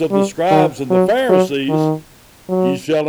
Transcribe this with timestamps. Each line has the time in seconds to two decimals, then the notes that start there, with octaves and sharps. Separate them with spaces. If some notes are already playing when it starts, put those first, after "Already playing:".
0.11 G3
0.51 D#3
0.90 F#3
1.29 F#3
1.69 D#3
2.48 F#3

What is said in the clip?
of the scribes and the Pharisees, ye shall